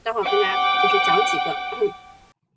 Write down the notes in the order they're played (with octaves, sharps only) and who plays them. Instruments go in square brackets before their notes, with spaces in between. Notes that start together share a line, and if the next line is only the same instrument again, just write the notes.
[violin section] F#5 G5 D6